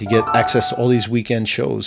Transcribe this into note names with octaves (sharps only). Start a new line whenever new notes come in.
F5
D6
A5
E6
F#5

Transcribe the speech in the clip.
You get access to all these weekend shows.